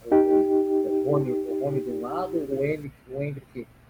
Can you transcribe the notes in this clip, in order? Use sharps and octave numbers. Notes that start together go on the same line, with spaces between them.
D#4 G4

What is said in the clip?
O, o, o, Rony, o Rony de um lado, o Hendrick, o Hendrick